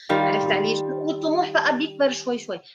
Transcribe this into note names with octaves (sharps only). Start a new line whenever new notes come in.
D#3 G3 F4